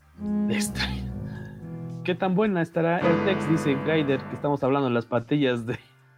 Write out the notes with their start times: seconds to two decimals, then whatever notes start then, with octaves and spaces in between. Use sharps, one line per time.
0.16 F2 G#3
0.66 C2 B2
1.13 G#1
1.56 B2 E3
3.01 G1 D3 G#3 E4 B4 D#6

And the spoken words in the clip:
Este, ¿Qué tan buena estará AirTex? Dice Gaider, que estamos hablando de las patillas de,